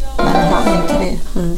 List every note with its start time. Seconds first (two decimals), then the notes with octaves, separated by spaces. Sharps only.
0.19 A#3 F4 F5
0.35 D4 G4 G5
0.50 A#3 F4 F5
0.66 G3 E4 E5
0.82 E3
0.90 D4